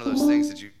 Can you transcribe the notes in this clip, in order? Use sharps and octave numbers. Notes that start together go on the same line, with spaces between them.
C#4
C4
D4